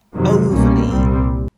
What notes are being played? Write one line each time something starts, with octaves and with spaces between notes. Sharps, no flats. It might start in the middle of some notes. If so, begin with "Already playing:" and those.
F2 C3 D#3 F#3
C2 B2 G3 A#3 C#4
C2 A#2 G3 C4